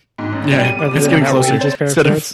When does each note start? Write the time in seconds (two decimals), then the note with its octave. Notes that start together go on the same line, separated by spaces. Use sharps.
0.18 G#2
0.32 A1
0.52 G3
0.65 D#7
0.79 D6
0.91 B2
1.04 G3
1.19 A4
1.36 C4
1.48 A6
1.61 C5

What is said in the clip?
Yeah, Are it's getting closer. of Instead of shorts?